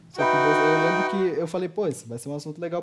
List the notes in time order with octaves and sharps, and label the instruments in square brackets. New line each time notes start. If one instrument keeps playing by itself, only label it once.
[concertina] D#4 G5 [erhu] F#4 [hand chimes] B4 E5 B5